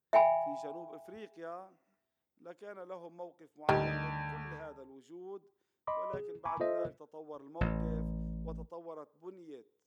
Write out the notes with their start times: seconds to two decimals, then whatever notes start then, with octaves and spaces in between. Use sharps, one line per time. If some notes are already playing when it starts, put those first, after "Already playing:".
0.13 E5 G5 G#5 B5
3.69 D2 D#3 G3
5.87 D#5 B5 C6 D6
6.13 G#4
6.45 G#5 A#5 B5 C#6 D6
6.60 F4 A4 C5 D#5 E5
7.61 A1